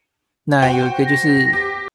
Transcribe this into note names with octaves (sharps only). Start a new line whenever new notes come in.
F#4 C5 G5
A#6
G4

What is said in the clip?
那有一个就是